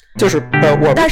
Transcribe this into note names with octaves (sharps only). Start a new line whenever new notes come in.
B2
B2 D3 G#3 G4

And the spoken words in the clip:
就是呃，我们